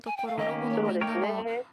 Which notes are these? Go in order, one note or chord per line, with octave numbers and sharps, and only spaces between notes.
G#5
G5
F5
D#3 A#3 C#4 G4 D#5
C#5
D#5
A#3 D#4 G4 A#4 C#5 G5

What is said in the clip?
だからラボのみんなはね。